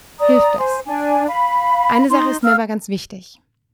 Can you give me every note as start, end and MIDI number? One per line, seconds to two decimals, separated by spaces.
0.19 0.57 74
0.19 0.57 82
0.19 0.57 87
0.58 0.79 72
0.58 0.79 80
0.85 1.26 62
0.85 1.26 80
1.27 2.03 77
1.27 2.03 83
2.10 2.36 63
2.10 2.36 84
2.44 2.56 77
2.44 2.56 88
2.44 2.56 89